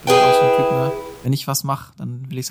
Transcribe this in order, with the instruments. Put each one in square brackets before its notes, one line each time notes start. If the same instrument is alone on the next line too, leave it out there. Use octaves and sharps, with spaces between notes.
[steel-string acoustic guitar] E4 G#4 B4 G5